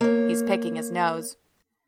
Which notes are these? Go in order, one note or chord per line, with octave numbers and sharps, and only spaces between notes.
A#3 C#5